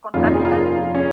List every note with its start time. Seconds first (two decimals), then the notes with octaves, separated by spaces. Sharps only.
0.14 F1 F2 D#3 A#3 C#4 F4
0.24 D#4
0.34 G#4
0.45 F4
0.95 C#4